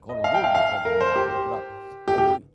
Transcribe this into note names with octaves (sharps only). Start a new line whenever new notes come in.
D#5
F5
G5
F5
F5
A#4
C5
G4
G4
G4